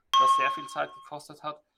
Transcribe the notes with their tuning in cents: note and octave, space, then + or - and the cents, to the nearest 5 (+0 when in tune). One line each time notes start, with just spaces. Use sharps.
C#6 -40